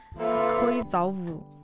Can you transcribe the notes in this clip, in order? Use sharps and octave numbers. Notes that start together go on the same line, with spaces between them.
A#3 C4 F4 A4 B4 E5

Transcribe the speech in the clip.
它可以照屋、